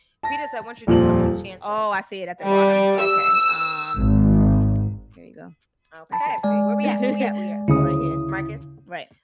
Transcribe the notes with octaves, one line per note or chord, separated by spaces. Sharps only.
A5 A#6
D#1 F2 A#2 C5 F#7
G3
E6
G#1
A5 B5
G#3 D5 G#5
D2 C#3 E4 D#6